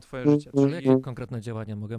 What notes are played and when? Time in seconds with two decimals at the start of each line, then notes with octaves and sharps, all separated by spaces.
0.25 D3
0.55 C#3
0.86 C3